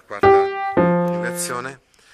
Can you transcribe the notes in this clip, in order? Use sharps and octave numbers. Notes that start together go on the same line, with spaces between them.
G4
F3